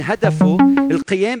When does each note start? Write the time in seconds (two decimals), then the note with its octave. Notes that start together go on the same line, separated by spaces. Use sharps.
0.24 D#3
0.41 F#3
0.59 C#4
0.77 C#4